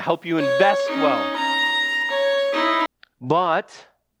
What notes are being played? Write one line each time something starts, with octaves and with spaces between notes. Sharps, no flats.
C#5
C#4 D#4
A#5
C#5
D#4 E4